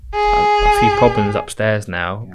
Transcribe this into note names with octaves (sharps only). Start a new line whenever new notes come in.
G#4